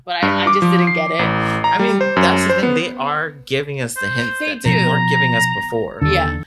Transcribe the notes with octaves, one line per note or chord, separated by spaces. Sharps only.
G2
D6
F3
C7
A1
A#5
G3
C5
F#2
C5
B3
C5
B2 F3 A#5
D#2 D3 A4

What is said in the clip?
but I, I just didn't get it. I mean, that's the thing. They are giving us the hints They that they do. weren't giving us before. Yeah.